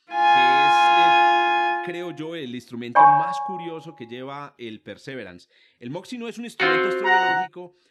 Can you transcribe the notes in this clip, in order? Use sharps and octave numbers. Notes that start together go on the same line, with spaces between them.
F4 G#5
C#5 D5 G#5 B5 C#6
C4 F4 F#4
F#5 A#5